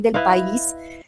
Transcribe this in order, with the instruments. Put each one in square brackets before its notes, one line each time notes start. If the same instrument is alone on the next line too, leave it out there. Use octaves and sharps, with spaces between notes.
[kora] E4 B4 D#5 F5